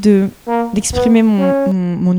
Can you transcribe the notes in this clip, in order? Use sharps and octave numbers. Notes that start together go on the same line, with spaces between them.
A#3
B3
C#4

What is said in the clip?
de d'exprimer mon, mon,